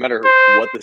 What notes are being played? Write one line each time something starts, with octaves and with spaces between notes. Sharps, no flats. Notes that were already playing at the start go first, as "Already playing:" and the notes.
C5